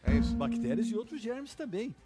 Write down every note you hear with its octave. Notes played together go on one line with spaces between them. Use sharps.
A#3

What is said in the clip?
É isso. Bactérias e outros germes também.